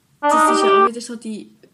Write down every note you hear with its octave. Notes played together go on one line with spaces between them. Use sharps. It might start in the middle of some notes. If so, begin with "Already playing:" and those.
D4
D#4
G4
G4